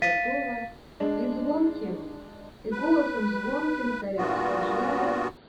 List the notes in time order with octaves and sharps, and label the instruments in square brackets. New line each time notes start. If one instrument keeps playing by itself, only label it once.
[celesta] F5 A6 B6 D#7
[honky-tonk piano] G#3 D4
[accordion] B4
G2 A#2 B3 F4 F#4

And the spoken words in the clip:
готово, и звонким, и голосом звонким царя услаждая,